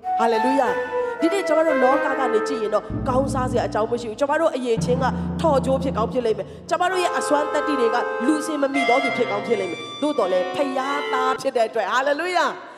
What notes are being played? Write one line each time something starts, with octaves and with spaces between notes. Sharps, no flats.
F#5
A5
B4
A#4
E5
C5
D#4
A4
B1 A2 D4
E2 D3 F3
G#4 A4 C5
E5 F5 C6 D6 G#6
C3 A#3
D6
C4 F#4
A4 A#4 B5 C6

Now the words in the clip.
ဟာလေလုယာဒီနေ့ကျွန်တော်တို့လောကကနေကြည့်ရင်တော့ကောင်းစားစရာအကြောင်းမရှိဘူးကျွန်တော်တို့အရေးချင်းကထော်ကြိုးဖြစ်ကောင်းဖြစ်လိမ့်မယ်ကျွန်တော်တို့ရဲ့အစွမ်းတက်တိတွေကလူစင်မမိတော့သူဖြစ်ကောင်းဖြစ်လိမ့်မယ်သို့တော်လည်းဖျားသားဖြစ်တဲ့အတွက်ဟာလေလုယာ